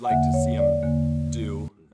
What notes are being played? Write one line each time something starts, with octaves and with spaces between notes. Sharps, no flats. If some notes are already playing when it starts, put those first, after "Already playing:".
F#5
E2 D3 A#3 E5
C#5
D5
E2 D3 A#3